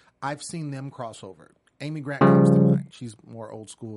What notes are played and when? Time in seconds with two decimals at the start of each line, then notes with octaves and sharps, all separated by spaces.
2.21 C#3 F3 G3